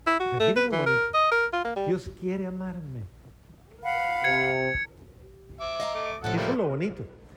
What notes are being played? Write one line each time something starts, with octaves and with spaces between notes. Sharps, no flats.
E4
F#4
A3
B4
E3
A#4
D#5
A#4
F4
A#3
G3
F5 F#5 B5
C3 G#6 C#7
E5 D6
D#5 F5 A#5
A3 D6
A2 C3 F3 A4 F#5 A5
G3 A3 A#3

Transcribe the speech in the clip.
O sea, miren lo bonito. Dios quiere amarme. Que eso es lo bonito.